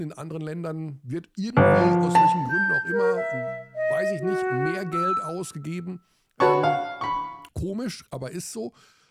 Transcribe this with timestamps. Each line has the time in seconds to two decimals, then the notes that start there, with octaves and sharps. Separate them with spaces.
1.57 G1
1.80 F3
2.15 A5
2.51 G6
2.92 A#4
3.15 E5
3.76 D#5
4.20 F#4
4.93 E6
6.40 F#4 B4 C#5 F#5 A5 C#6
6.63 F5
7.01 B5 C#6